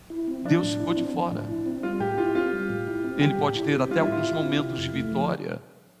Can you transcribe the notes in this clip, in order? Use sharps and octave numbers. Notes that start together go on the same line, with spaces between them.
E4
C4
F3 D4
A2
E4
C4
F3
A2
E4
C4
G3 F4
A2 G4
E4 F4
C4 F4
G3
A2
E4
C4
G3 G4
A2
E4
C4
G3 F4
E4
A2 F4
E4
C4
C3
F2
A3
F3